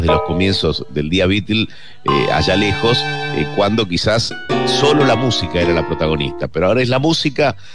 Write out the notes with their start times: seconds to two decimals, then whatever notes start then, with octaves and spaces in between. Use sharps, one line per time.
0.08 A4 C#5 D#5 G5 G#5 B5
2.08 D3 G5 A5 C6
4.31 F#5
4.49 C3 A#3 F#4 D5
5.00 D#4 C#5 E5 A#5
5.60 F4 A4 A#4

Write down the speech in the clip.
de los comienzos del día Beatle, eh, allá lejos, eh, cuando quizás solo la música era la protagonista, pero ahora es la música